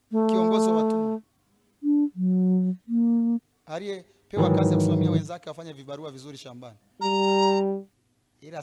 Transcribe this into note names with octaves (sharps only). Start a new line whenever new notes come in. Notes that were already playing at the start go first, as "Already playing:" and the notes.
A3
D4
F#3
A#3
G#2 D#3 E3 F#3
G3 A#5